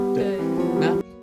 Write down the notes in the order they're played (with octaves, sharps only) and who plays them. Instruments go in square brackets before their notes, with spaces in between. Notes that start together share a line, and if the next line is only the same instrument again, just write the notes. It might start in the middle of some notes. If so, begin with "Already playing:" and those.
Already playing: [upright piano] G3 [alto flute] B3
[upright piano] E3 [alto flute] C4
[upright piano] F3
[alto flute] B3
[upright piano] G3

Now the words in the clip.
对，那